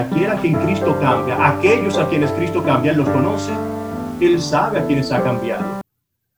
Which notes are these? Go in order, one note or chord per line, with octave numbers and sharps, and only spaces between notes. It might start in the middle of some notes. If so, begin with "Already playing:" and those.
Already playing: C3
G3
G2 E4 A4
G4 C5
D3
G4 C5
G2 D4 G4
D4 G4
G3
G4 C5
G2 E4 A4
D3 E4
G2 D4 G4
A3
E2
D3
E2 E4 A4
G3 G4 C5
G3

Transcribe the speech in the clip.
Aquel a quien Cristo cambia, aquellos a quienes Cristo cambia, Él los conoce, Él sabe a quienes ha cambiado.